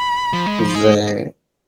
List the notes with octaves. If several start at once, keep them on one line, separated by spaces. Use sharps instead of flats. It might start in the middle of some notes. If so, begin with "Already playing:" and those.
Already playing: B5
F3
G#3
F3
G#3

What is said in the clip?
ו...